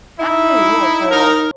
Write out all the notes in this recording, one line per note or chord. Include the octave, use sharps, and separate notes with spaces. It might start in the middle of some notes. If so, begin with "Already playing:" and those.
D#4 E4
D#4 A#4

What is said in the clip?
那至于如果说